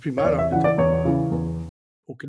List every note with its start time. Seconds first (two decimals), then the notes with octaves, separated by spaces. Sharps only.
0.18 C#5
0.25 E2 D5
0.38 E5
0.51 C#3 F#5
0.55 E3
0.64 D5
0.78 E2 C#5
1.05 C#3 E3
1.31 E2